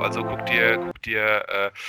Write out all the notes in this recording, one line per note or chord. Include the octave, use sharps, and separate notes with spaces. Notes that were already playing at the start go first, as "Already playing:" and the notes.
Already playing: A2 F3 A3 C4
F3 C4 F4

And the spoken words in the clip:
Also guck dir, guck dir äh,